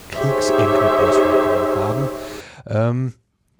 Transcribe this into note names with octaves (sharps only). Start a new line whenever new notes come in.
D#4 G4 G#4 C5 C#5 E5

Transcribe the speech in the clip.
Kriegsenkel Auswirkungen haben. Ähm,